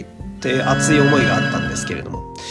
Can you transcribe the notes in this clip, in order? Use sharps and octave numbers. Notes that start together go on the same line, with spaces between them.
A#2 C#3 G#3 E6 F#6 G#6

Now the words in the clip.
って熱い思いがあったんですけれども、